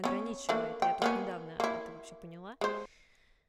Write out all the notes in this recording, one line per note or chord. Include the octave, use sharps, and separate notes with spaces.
B3 C#4
A3 A#3 D4
G5
A#3 B3 C#4
A#3 E4
G#3 C5